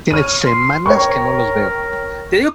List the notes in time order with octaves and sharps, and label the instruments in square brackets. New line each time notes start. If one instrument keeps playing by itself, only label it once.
[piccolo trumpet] C#5 [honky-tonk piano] F6 D#7
[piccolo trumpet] C6
[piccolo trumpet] A#4 [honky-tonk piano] C#5 G5 C#6